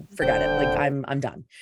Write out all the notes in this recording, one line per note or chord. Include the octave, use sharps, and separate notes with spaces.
D#1 D3 C5 G5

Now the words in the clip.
forget it. Like I'm, I'm done.